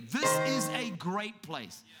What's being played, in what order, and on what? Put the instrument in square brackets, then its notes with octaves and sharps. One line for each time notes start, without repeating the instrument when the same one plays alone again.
[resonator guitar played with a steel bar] D#3 C5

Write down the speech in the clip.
This is a great place.